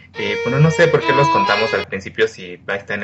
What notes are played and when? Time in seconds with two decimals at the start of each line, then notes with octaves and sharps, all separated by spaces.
0.14 A#4
0.69 A#4
1.00 E4
1.45 G#4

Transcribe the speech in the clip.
eh, bueno, no sé por qué los contamos al principio si va a estar en